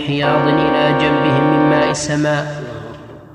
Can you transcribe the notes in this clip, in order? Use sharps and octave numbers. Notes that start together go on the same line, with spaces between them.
C4 F4 A#4 C#5 D5 G5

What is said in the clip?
حياض إلى جنبهم من ماء السماء.